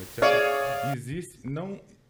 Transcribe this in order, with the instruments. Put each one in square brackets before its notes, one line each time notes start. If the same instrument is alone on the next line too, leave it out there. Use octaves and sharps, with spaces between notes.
[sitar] G#4 C#5 D5 [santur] F5